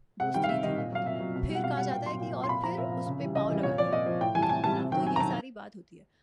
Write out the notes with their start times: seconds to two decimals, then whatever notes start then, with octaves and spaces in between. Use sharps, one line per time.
0.20 C3 F#5
0.34 D#3 G3 G5
0.44 F5
0.49 C3 E5
0.63 D#3 G3 D#5
0.77 A#2
0.92 F#3 F5
1.06 A#2 E5
1.20 F#3
1.35 B2
1.49 G3
1.55 F#5
1.63 B2 F5
1.77 G3 F#5
1.92 A#2 G5
2.06 F#3 C6
2.20 A#2
2.35 F#3
2.44 C6
2.49 A#2 B5
2.63 F3 A#5
2.78 A#2 E5
2.92 F3
3.06 C#3
3.20 E3 G3
3.35 C#3 D#5
3.49 E3 G3
3.63 A#2 C#5
3.78 F3 D5
3.92 A#2 D#5
4.06 F3
4.21 A2 G5
4.35 E3 G3 G#5
4.43 A5
4.49 A2 G#5
4.64 E3 G3 A5
4.78 C3
4.92 D#3 F#3 G5
5.06 C3 G#5
5.16 A#5
5.20 D#3 F#3 A5